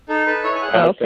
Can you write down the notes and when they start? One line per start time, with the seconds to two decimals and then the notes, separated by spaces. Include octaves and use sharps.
0.09 D#4 A4
0.26 A4 B4
0.44 E4 C#5
0.55 G#5
0.62 G#4 F#5